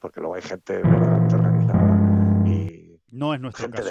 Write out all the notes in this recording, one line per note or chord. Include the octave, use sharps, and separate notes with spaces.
A#2 E3 F3
G2 F3 G#3